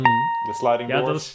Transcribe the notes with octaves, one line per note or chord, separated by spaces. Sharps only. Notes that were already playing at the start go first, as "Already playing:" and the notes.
A#5